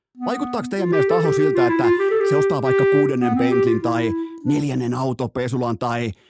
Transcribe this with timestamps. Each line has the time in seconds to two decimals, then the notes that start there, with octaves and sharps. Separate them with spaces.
0.17 B3
0.78 F4
0.92 G4
1.09 A4
1.24 G4
1.38 G4
1.54 F4
1.69 E4
1.83 F4
1.99 G4
2.11 A4
2.21 G4
2.60 G4
3.21 B3
3.35 C4
3.50 G4
3.65 F4
3.81 E4
4.42 D4